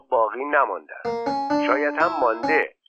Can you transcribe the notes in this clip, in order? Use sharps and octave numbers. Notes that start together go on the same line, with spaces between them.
A#3
C#4
D4
E4
C#4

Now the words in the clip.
باقی نمانده است. شاید هم مانده